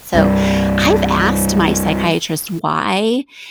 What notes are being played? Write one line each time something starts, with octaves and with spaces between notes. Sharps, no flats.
C2 G2 G3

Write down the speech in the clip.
So I've asked my psychiatrist, why